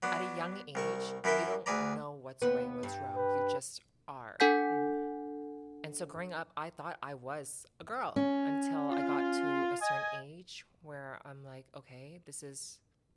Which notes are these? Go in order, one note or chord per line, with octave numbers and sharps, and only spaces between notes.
F#3 B3 D4
C2 A#4 C#6
F#2 E4 A#4 B4 E5 G5
D2 G#4 B4 D5 A#5
D#2 B3 B4
G2
B4
D4 A4 F#5 G#5 G6 B6
C#4
F4
D#5 G#5